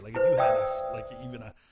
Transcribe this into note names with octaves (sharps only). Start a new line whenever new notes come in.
E4 B4 C5
D5 E5 F5 G5 D#6 E6